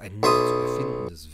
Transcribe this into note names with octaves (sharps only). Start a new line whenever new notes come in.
B1 E5 C6 D#6